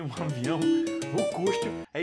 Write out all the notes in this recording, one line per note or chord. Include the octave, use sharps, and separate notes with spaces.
F2
D4
E3
D4
C#5
C#3
D5
A4
A#4
E2